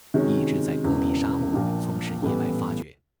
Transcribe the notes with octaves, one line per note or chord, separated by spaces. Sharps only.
C3 D#3 G#3 C#4 F#4
E1 E2 C#3
A#1 A#2 F3
A1 A2 E3 G3 B3